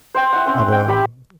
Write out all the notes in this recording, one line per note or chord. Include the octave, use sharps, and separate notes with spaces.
C5 G5
E4 F#5
C4 C#4
G5
G4 B5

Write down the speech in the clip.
Aber